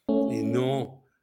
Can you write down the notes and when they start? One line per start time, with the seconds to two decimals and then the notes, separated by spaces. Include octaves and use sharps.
0.09 A3 C#4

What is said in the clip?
y no